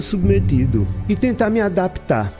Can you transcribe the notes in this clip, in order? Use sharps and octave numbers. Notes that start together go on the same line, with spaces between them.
G#1 F#2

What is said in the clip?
submetido e tentar me adaptar.